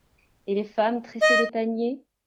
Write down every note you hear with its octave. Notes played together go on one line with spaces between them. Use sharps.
D#5